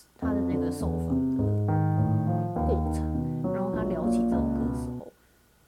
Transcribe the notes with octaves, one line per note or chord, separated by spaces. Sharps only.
F2
D3
E2
C3
G#2
D#3
A2
F3
D#2
D#3
B2
F#3
A#1
A#2
C#2
B2